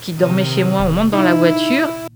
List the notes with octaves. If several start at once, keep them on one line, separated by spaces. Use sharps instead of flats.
C3 D#3
D1
D#4 E4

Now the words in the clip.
qui dormaient chez moi, on monte dans la voiture